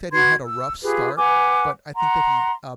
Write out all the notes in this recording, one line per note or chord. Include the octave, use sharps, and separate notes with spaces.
F#4 B4 C6 G#6
E6
F4 G4 G#4 B4
B4 F#5 G#5 D6
F#5 A#5 C6